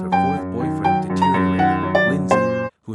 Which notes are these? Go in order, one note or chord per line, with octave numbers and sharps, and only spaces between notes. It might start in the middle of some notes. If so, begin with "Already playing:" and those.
Already playing: F#3
F#2 G5
F#2
D#3
F#3 G5
F#2
A#5
F#2
D#3 F#5
F#3
D5
F#2
A#2 C5